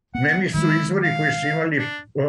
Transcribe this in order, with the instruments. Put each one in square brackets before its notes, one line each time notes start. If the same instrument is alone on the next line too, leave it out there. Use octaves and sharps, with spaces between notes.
[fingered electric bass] B3 [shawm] F#5
[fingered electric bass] D#3 F#3 G#3 [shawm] E4
[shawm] F5
D4